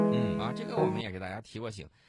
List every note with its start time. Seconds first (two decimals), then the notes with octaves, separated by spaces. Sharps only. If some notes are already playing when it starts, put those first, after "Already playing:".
Already playing: E3 G#3
0.77 D#3 F#3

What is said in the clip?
嗯啊，这个我们也给大家提过醒。